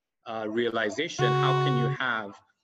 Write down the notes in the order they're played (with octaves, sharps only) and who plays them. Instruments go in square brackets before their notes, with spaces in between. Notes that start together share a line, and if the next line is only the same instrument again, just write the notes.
[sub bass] C#3 [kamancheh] F#4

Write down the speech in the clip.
uh, realization. How can you have